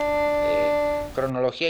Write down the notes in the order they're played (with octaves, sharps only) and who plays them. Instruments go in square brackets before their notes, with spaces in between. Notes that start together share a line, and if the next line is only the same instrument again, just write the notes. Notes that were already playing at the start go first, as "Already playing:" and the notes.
Already playing: [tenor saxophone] D4